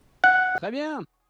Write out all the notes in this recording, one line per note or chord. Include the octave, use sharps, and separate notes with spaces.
F#5